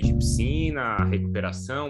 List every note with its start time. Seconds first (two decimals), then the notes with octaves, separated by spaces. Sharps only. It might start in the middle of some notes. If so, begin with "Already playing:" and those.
0.02 E1 C#2 A#2
0.99 F#2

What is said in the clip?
de piscina, a recuperação,